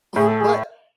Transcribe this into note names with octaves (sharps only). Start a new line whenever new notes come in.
A2 G#4
A4
G#4